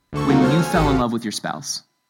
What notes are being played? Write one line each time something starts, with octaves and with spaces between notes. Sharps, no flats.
D2 D3 A4 C#6
G3 A#3 D#4 F4 F#4
A4 C5 C#5 F6
G#5
G#1 F#4 G4 A4 C#7 D#7
F5